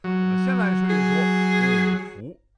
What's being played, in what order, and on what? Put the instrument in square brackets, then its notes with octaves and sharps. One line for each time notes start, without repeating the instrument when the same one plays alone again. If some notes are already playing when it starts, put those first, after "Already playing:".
[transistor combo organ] F#3
[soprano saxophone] G#4